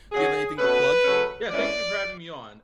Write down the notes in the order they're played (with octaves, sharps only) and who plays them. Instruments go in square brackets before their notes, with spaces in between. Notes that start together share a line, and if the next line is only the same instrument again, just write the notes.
[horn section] C#3 F#3 C#4 G#4
B2 A3 C#4 B4
C#3 F#3 A3 C#4
A2 E3 G#3 C#4 D5